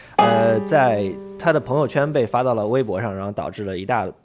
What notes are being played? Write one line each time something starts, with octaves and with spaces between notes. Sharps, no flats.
G3 G#4 G#5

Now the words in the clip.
呃，在她的朋友圈被发到了微博上，然后导致了一大